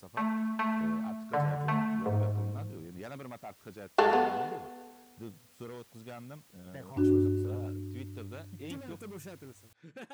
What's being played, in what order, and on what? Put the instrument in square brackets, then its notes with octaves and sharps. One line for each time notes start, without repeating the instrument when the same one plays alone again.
[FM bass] A3
A3
D3
A3
G#2
[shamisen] G#3 A4 F5
B3
[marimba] G2 D4 F#4